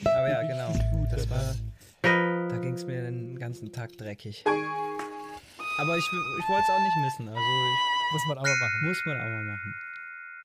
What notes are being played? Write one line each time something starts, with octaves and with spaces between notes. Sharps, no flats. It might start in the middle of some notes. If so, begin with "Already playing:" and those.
E5
A1
F3 A#4 B4 D#5
D#3 G#4 G#5 C#6 G#6 D7
D#6
A5
B5
F6 F#6 A#6 C7 C#7 D#7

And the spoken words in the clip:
Aber ja, genau. Gut das war, da ging es mir den ganzen Tag dreckig. Aber ich, ich wollte es auch nicht missen. Also ich, muss man auch mal machen. Muss man auch mal machen.